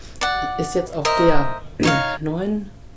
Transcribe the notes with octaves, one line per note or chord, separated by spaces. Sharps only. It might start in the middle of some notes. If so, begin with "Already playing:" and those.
D5 F#5
A#4 C5 D#5 E5
D#4 C#5 F5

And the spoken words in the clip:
ist jetzt auf der neuen